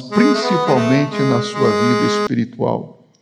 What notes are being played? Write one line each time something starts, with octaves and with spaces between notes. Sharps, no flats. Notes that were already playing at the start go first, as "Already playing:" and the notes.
G#3
A3
B3
G#3
A3
G#3
G#3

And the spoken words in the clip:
principalmente na sua vida espiritual.